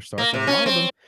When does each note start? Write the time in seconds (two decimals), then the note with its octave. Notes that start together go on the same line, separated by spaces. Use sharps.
0.18 A#3
0.33 C3
0.47 C#4
0.66 C4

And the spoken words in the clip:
starts. And a lot of them,